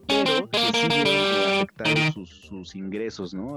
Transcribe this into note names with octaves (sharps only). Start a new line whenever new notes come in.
C#4
C4
G#3
A#3
A#3
A#3
G3
D#3
D#3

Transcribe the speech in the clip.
pero que sí vieron eh, afectados sus, sus ingresos, ¿no?